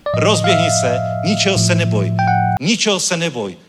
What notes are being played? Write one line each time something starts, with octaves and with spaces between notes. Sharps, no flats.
D5
A2 F3 D#5
F5
E5
A2 F3
G5
F#5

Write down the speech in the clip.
Rozběhni se, ničeho se neboj. Ničeho se neboj.